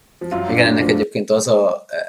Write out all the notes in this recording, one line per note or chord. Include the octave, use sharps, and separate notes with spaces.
F3
F#2 F#3 F4
D4
D4
F3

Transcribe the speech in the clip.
Igen, ennek egyébként az a,